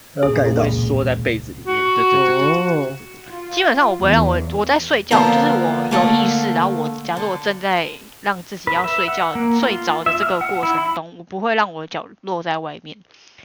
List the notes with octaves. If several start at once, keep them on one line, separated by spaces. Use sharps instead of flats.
A#1 F2 G#4
E1 C#2
F#4
F4
E2
D3 F3 A#3 B3 A4 A#4
D3 A3 A#3
D3
B4
E5
F#5
A#3
F4
E5
F6
F#5
E4
B5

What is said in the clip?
要盖到都会。缩在被子里面。对对对对对对对对。基本上我不会让我我在睡觉，就是我有意识，然后我假如说我正在让自己要睡觉睡着的这个过程中，我不会让我的脚落在外面。